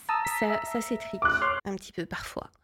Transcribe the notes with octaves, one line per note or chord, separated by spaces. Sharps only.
A5 A#5 D#6 E6
B6
E5
D6 F#6
C#5 C6 F6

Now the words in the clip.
ça, ça s'étrique un petit peu parfois.